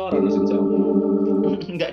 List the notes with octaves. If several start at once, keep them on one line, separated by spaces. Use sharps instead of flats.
G3 G#3 C#4 D4 G4 A4